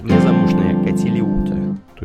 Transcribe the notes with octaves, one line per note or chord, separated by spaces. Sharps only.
G2 D3 F3 A3 C4